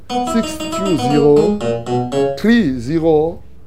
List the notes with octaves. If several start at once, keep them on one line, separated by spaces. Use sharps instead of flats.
B3
E4
D#4
D#4
E4
D#4
B3
A#3
G#3
A#2
B2
C#3